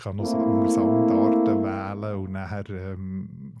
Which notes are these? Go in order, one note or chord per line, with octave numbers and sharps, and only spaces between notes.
A3 A#3 C4 E4